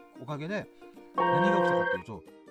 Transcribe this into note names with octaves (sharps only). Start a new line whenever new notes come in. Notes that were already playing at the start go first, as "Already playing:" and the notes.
F3 B4 C5 A#5 C#6 G6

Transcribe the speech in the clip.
おかげで、何が起きたかっていうと、